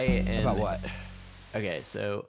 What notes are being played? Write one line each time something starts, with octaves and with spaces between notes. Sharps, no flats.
F#1 F#3